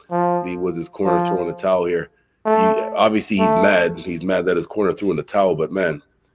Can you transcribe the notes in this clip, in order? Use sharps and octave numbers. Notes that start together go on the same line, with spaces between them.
F3
F3
A3
A3